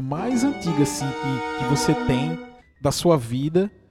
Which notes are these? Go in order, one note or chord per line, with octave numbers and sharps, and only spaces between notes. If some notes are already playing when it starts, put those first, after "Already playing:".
E2 F#4
A2 G3 F#5
D4 G#4
D#4 A#4 F#5
B3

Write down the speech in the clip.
mais antiga assim que, que você tem da sua vida